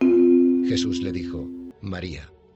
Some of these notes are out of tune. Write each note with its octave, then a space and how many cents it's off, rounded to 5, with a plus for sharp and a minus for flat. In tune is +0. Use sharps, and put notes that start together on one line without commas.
C4 +0 F4 +0